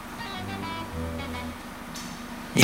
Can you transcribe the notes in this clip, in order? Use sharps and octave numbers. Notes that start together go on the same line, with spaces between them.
A#4
G4
G2 F#4
G4
E4
E2
C#4
B3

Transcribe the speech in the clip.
Y